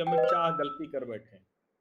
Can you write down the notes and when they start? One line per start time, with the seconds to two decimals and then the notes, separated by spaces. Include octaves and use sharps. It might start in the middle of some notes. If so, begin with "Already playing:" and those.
0.07 G5
0.12 B4
0.18 D#5
0.23 C5
0.29 E6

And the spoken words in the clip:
अमित शाह गलती कर बैठे